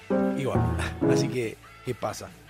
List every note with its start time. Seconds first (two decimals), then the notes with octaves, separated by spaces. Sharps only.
0.10 G3 C4
0.55 E2
1.01 C#3 E3 G#3